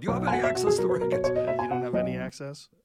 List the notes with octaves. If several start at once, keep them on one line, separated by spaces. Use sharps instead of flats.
B1
G#5
B2 F#5
E5
B2 F#4
G#4
F#3 A#4
B4
B2 A#4
C#5
B2 C#5
D#5
B2 E5
G#5
B2 F#5
B1 D#5